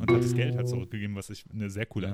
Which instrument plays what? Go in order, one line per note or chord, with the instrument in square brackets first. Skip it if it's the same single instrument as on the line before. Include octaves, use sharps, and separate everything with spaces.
[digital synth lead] B2 [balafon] F4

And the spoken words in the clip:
und hat das Geld halt zurückgegeben, was ich eine sehr coole Ja.